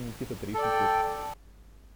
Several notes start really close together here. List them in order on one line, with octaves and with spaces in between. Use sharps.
A4 D5 G5